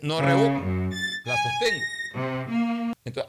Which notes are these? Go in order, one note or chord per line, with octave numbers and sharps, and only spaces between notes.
C#3
F#2
A6
G#5
A#6
C3
A#3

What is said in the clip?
no revoco, la sostengo. Entonces,